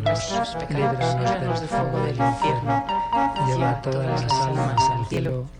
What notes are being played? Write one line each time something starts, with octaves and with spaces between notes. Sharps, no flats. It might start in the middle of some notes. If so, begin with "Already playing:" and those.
E3 E5
G3 A#3
E3
G3 A#3
E3 F5
G3 A#3
E3
G3 A#3
G3
A#3 C#4
G3 A#5
A#3 C#4
G3 A#5
A#3 C#4 A#5
G3 A#5
A#3 C#4
C3
D#3 F#3 A#3
C3 A#5
D#3 F#3 A#3
C3 A#5